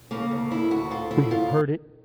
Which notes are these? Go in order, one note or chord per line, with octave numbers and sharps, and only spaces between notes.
C#3 A#3
D2
D2 E4
D2 F#4
D2 F4
D2 E4
D2 F4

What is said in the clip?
We have heard it